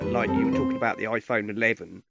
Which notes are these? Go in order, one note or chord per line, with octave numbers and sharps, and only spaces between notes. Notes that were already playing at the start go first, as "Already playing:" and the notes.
G3 B4
G#4
C4 A4
A#4
B4
C5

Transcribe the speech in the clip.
like you were talking about the iPhone 11.